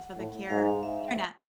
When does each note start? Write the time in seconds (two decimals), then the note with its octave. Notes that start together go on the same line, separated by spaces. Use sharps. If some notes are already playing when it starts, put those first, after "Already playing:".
Already playing: F#5
0.17 A2
0.49 G#2 F5
0.83 E5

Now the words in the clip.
for the CARE CareNet.